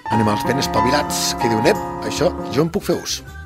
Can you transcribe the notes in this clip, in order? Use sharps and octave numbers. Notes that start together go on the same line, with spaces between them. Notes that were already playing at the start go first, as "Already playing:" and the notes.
A5
C#3 G#5 A#5
F3
C#3 A5 B5
F3
C#3 G#5 A#5
F3
C#3
F3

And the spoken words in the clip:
animals ben espavilats que diuen, ep, això jo en puc fer ús.